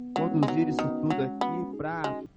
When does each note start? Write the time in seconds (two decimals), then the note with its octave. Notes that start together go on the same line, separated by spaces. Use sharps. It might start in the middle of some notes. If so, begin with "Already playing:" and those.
Already playing: B3
0.16 F#3 G#3 C#4
0.31 B3 D#4
0.43 G#3
0.47 F#3 B3 D#4
0.58 B3 D#4
0.68 C#4 F#4
0.79 D#3 B3 D#4
1.10 F#3 G#3 C#4
1.41 B3 C#4 F#4
1.73 D#4 G#4
2.04 G#3 C#4 F#4